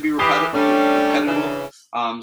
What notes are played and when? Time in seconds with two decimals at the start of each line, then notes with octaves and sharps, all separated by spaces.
0.19 E3 G4 B5 D#6 C7
0.53 G3 A3 C#4 D4
1.25 C#3 E3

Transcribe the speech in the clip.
be repeti- repetitive, um,